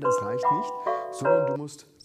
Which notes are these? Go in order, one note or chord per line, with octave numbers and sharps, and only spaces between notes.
D4 B4 C6
E5 F#5 G5 B5 D6
F#4 A4 D5 E5 F5 C#6
D4 F#4 A#4 B4 C#5 A#5